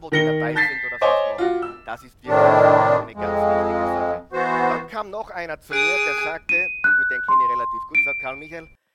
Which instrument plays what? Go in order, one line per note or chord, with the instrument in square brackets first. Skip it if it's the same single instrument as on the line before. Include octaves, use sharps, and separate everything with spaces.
[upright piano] D#3 A#4 A#6 C#7 G7
A5 G6 A6 B6 C7
C5 C#5 D#5 G#5 D6
F4 F#4
E6
[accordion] A2 C3 D#3 D4
F2 G#3
E3 B3 F#4 C5
[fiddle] G#4 D#6 [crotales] F#6 D7
[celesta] D#7
F#6
C6
D7